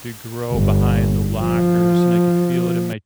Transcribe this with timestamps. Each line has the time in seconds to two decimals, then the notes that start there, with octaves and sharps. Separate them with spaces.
0.54 G1
1.40 F3